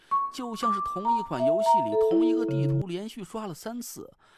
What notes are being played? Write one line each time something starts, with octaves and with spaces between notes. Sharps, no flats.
C#6
D6
A#5
E5
A#5
A4
E4
C#3